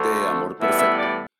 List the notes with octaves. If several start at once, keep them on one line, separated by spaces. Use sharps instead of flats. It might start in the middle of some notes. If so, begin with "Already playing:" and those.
Already playing: D2 D3 A3
A2 E3 G3 B3 E5
E5
D5